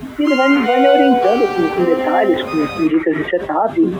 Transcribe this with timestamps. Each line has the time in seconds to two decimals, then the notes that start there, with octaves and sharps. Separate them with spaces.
0.25 C6 F6
0.62 B4 F#5
1.21 G4 G5
1.78 C4
2.48 D#6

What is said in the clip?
e ele vai, me- vai me orientando com, com detalhes, com, com dicas de setup,